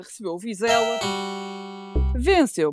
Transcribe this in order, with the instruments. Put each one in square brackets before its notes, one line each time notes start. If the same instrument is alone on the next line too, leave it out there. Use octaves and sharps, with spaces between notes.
[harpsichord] A#4 E5 G5
G3 F#4
[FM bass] C2